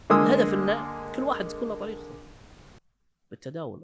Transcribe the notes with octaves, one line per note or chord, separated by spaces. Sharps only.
D3 G#3 A#3 C6 D#6 E6